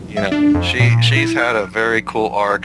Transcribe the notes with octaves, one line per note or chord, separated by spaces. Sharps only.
E5
D4
F2
A#2
E4
F6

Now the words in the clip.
You know, she she's had a very cool arc.